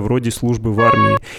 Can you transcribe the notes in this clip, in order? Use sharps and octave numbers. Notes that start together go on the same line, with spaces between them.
C#5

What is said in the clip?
вроде службы в армии.